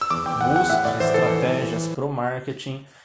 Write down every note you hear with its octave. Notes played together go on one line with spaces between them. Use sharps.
E6
E2 D6
E2 G5
E2 F#5
E2 F#5
A2 E5
A2 D5
E3 C5
E3 A4
E3
E3
E3
E3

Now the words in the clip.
Busque estratégias para o marketing